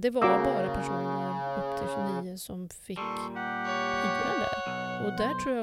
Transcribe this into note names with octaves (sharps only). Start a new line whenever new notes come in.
C#3 A#3 F#4 D6 E6
A#2 G3 A4 C6 C#6
G4 F#5
C#5
B1
C5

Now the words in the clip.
det var bara personer upp till 29 som fick hyra där. Och där tror jag